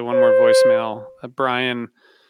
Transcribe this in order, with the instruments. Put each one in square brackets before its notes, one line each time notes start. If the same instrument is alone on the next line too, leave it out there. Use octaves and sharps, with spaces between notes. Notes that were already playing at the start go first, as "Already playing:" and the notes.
[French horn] C5